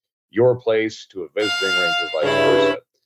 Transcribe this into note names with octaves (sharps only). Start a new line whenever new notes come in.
F5
G2 C#3 E4 E5